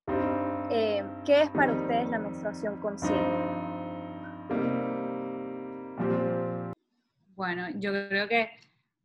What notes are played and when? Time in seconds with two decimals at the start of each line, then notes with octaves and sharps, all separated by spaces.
0.07 G2 G3 C4 D#4
1.54 F2 D#3 G3 D#4
3.02 G2 F3 C4 D#4
4.50 C3 G3 A#3 D#4
5.97 A#2 F3 C4 G4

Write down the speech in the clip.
eh, qué es para ustedes la menstruación consciente. Bueno, yo creo que